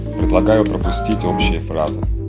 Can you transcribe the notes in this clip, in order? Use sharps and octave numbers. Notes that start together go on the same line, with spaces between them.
D#4
F5 F#5 C6 E6 F6
D3 D#3 F#3 G#3 G#5